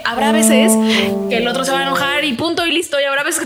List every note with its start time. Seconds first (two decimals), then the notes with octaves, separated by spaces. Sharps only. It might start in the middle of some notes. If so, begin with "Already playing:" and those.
0.17 A3
0.94 G3
1.32 F3
1.71 F3